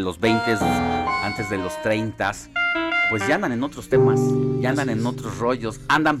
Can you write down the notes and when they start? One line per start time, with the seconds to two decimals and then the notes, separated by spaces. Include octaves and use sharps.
0.22 A#3 F5
0.61 B1 E2 F5 G5
1.07 F#5 C6
1.55 D#4
2.56 F5
2.75 E4
2.91 F5
3.21 G3
3.92 B2 D3 G4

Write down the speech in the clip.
los 20 antes de los 30, pues ya andan en otros temas, ya andan en otros rollos, andan